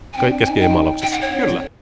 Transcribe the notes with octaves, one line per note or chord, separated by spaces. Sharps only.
G#5
C4 D4 G5
C#4 D#4 G#5
G5
G5
F#5
C#5
C4 D4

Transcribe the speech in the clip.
keskiajan maalauksissa. Kyllä.